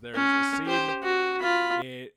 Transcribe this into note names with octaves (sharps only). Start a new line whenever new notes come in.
C#4
G4 C5
F#4
F4 B5